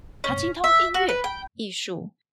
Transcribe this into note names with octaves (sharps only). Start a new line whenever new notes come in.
C#4
E5
F#4
B4
G5